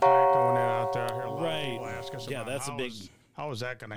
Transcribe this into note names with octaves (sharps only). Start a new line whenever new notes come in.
G4 C#5 F5 F#5 A#5 C#6